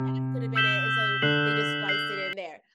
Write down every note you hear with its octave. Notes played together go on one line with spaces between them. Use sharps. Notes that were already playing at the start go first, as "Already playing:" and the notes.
Already playing: C3
E6 G6 B6 E7 G7
D3 F#6 C7 F#7
F#6 C7 F#7